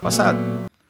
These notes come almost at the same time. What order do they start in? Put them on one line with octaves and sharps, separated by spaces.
F#3 A#2 B3 A3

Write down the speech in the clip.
passada.